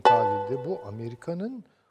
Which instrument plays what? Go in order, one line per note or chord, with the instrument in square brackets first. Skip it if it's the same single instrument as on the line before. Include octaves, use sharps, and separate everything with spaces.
[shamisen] B4 A5